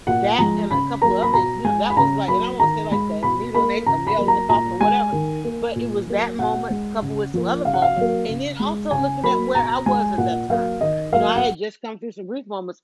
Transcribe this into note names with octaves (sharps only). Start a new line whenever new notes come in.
A#2 F#5
F3 G#3 A#5
C#3 B5
F#3 A#3 A#5
B5
B2 A#5
G#3 G#5
B5
C#3 A#5
F#3 A#3 B5
D#3 A#5
G#3 B5
B2 B5
A#3 B5
C#3 A#5
B5
F#3 A#3
A#5
A#2 A#5
G#3 G#5
D#3
A#3
A#2
F#3 A#3
B2 F#5
G#3
C#3
F3 A#3
C#3 F5
F#5
F5
F#3 A#3
C#3
G#3
C#3 G#5
F#3 A#3 B5
B2 A#5
G#3 G#5
A#2 F#5
F#3 A#3 F5
D#3 D#5
F#3 A#3 F5
F#5